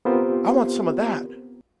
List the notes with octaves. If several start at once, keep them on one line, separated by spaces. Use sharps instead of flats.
B3 C4 F4 G4 A#4 C5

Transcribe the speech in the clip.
I want some of that.